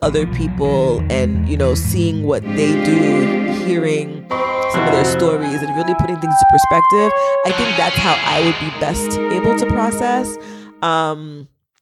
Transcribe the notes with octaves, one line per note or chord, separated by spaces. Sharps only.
A1
F3
B1
F#3
D#3
E2
G#3
E2
E3
G#2
F3 G#3 C4 D4 F4 G4
C4 D#5 B5 C#6
F2 C3 E4 F#4 F#6
G#5
E4
G5
C6
C#5
F3 F#3
C#4
E4 G#4
D2 G#3
G#3 D#4 A#4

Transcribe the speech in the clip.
other people and, you know, seeing what they do, hearing some of their stories and really putting things into perspective. I think that's how I would be best able to process. Um,